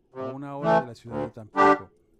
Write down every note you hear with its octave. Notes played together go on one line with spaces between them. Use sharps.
C3
E3 A3
D2
D3 G3 D4 G4